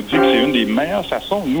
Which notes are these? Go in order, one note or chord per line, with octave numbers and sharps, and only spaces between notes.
C#4 F4 G4 C5 F5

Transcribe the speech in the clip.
dit que c'est une des meilleures façons. Nous,